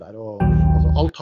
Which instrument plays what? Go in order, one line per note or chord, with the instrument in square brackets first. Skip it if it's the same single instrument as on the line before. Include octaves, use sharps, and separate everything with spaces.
[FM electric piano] A#1 D#2 F#3 G5